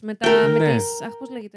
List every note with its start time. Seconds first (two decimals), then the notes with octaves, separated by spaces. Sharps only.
0.24 A#4 G5